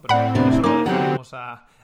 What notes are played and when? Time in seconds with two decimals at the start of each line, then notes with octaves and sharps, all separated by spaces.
0.09 A2 C4 D5 F#5 B5
0.35 E2 C3 B3 D4
0.51 E4
0.64 A#3 C#4 D#4 D6
0.86 D3 F#3 B3 C4 G4 F#5